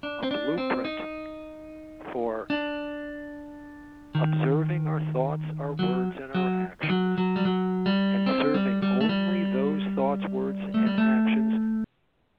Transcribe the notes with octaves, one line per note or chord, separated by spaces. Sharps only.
D4
C4
D4
C4
D#4
D4
D#3
F#3
F#3
D#3
F#3
F#3
G3
F#3
G3
C4
G3
G3
A3
G3
A3
G3
A3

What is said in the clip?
a blueprint for observing our thoughts, our words, and our actions and serving only those thoughts, words, and actions